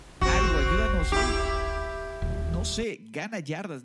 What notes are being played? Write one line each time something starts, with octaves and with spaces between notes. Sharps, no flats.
D1 G#1 C4 F#4
E4 G4
D#1